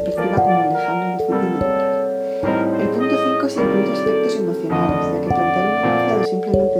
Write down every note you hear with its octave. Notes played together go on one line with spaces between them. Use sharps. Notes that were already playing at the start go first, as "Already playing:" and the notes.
F3 A#3 F4 D5
D5
A#4
C3 G3 A#3 A4
A2 G3 C4 D#4 A#4
C5
D#5
C3 D#3 G3 A#3 D5
F2 D3 A3 D#5
D5
A#2 F3 C4 F4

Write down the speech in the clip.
perciba como lejano y difícil de lograr. El punto 5 es incluir aspectos emocionales, ya que plantear un enunciado simplemente